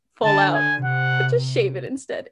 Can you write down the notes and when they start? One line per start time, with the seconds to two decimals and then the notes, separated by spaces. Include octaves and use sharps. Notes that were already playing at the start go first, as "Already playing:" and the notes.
0.25 D3 A5
0.55 G#5
0.85 C3 F#5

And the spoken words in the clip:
full out, but just shave it instead.